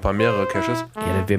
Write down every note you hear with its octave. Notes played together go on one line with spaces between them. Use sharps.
C5
E4
A3